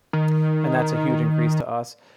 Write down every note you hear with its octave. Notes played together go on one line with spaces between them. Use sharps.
D#3